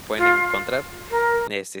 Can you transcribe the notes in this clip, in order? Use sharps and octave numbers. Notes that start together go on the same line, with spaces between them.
F4
A#4